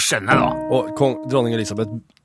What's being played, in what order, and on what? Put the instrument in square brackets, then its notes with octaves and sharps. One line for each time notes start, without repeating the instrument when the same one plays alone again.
[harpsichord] B1 D3 [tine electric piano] D#4